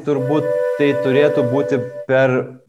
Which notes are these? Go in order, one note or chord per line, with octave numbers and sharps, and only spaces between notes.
B4 D5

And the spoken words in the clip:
turbūt tai turėtų būti per